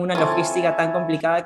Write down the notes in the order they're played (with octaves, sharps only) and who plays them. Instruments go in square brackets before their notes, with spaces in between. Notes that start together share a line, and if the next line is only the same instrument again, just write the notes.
[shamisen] C4 F4 [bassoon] E4 [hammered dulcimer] A4 C#5 G#5